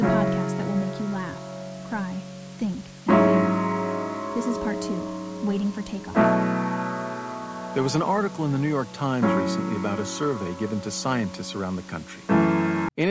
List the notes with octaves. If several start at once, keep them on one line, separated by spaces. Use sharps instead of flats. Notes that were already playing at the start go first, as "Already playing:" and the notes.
C#3 F#3 C#4 E4
G#2 F#3 C#4 E4
B2 F#3 A3 E4
A2 F#3 C#4
F#2 E3 A3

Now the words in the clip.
a podcast that will make you laugh, cry, think, and feel. This is part two, waiting for takeoff. There was an article in the New York Times recently about a survey given to scientists around the country. In